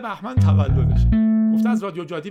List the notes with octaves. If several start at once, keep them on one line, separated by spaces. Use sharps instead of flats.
G2
D1
A#1
A3